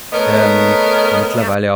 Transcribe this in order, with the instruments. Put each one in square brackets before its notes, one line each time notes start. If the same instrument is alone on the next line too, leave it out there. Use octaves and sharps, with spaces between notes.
[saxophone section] A3 B3 A#4 C#5 D#5